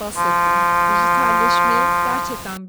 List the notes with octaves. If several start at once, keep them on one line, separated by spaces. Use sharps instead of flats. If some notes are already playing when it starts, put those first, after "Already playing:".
F3